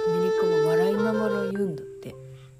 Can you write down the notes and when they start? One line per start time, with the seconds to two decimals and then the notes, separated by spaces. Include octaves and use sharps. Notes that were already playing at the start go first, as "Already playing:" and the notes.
Already playing: A4
0.93 B4
0.97 A#4
1.13 C5
1.28 A#4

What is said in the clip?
アメリカは笑いながら言うんだって。